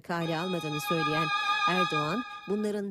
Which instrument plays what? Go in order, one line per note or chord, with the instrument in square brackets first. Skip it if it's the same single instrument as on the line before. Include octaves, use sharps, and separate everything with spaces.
[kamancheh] G#5 D#6